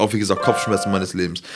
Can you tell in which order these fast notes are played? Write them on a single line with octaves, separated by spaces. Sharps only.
D5 C5 F5 F#5